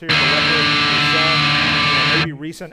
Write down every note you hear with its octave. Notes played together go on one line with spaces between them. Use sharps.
D#2 D3